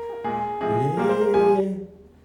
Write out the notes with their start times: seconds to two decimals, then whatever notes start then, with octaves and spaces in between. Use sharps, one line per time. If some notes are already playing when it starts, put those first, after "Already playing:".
Already playing: A#4
0.24 A#2 G#3 G#4
0.61 C3 F3 G#3 G#4
0.97 A#2 G3 A#3 A#4
1.09 C5
1.21 A#4
1.33 A#2 F3 A#3 G#5